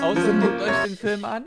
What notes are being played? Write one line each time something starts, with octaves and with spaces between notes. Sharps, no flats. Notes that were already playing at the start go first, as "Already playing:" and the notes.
Already playing: C#4
F3
A#3
C3 C#5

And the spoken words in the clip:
Außer guckt hier- euch den Film an.